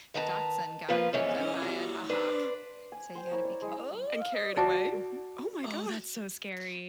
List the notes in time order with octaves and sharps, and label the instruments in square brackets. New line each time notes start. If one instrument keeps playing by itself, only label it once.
[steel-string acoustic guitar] D#3 B4 A5 A#5
F3 A#3 F4 B4
G#2 E3 C#4
F#3 G3
D4 B4 C5
[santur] G#5
C5 G5
E4 A#4 C#5
D5 E5
G#3
[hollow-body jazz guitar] F#4 D5 A5